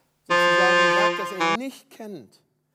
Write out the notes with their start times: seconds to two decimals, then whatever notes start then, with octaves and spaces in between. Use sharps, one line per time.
0.31 F3
1.40 E3